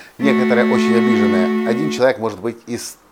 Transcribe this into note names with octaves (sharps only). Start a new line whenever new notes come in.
A3 F#4